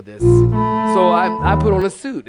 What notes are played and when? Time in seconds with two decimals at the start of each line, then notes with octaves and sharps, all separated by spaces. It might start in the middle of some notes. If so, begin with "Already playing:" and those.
0.21 A#1 F4
0.55 A3 B5
1.40 D#2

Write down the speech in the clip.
this. So I, I put on a suit.